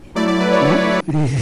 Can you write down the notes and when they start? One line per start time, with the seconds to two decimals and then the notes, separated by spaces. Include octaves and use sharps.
0.15 F#3 A3 E4 D5
0.28 D5
0.41 B4
0.52 C#5